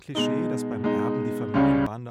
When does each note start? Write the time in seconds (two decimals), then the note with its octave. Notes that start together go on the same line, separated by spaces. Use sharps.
0.15 B2 G#3 D#4
0.84 B2 G#3 D#4
1.54 C#2 C#3 G3 C#4